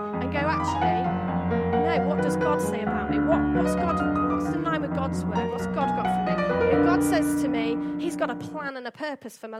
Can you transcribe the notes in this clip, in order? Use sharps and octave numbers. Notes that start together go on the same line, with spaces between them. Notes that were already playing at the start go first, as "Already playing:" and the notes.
Already playing: G#3 D#6
F2
D#3
D6
F2 B5
A#5
G#5
F3 F#5
F#1 F5
F2
A#3
A#3 F#5
F#2 F5
D#3 B4
F#2 B4
G#3
D2
D3
D2
F#3 B4
D#5
F2 F5
D#6
D3 F6
D#6
B3
D6
D#3
F1
F2
F#3
A#3 A#5
B1
B2 G#5
B1 F#5
F3 D#5
D5
F2 B4
A#4
D3 B4